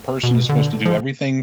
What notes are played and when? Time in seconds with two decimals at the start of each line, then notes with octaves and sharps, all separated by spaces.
0.23 B2
0.49 D3
0.85 F3